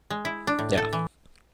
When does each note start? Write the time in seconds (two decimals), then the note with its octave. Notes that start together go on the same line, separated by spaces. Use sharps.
0.10 G#3
0.25 E4
0.47 D4
0.59 A2
0.77 A4
0.93 E3